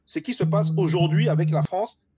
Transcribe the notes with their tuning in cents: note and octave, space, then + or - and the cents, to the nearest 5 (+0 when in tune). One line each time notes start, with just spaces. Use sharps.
D#3 +35
D#3 -15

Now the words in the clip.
ce qui se passe aujourd'hui avec la France